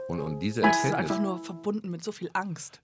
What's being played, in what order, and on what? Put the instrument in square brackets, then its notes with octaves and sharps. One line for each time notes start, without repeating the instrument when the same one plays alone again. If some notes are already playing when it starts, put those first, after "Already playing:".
Already playing: [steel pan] C5
G#4
E4 G#5 B5
E4